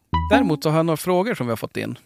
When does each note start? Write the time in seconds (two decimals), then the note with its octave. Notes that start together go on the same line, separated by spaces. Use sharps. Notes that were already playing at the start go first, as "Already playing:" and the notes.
0.13 E2 B5
0.33 C#4 G#5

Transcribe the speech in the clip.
däremot så har jag några frågor som vi har fått in.